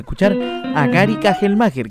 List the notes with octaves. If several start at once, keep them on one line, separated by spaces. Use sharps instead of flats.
B3
F4
C4
B3
C#3
D#4
F#5
G4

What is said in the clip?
escuchar a Gary Kajelmacher,